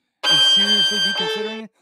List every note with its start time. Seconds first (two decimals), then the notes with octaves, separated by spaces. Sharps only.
0.24 G6
0.63 G6
1.18 A4